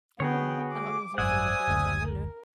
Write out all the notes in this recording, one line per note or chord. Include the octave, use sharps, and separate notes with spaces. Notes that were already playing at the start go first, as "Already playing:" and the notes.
D3 B3 F#4 G#4 C#5 G5
D6
G#1 F#2 C5 D5 E5 F#5 G#5 D#6
F#1 D2
A#4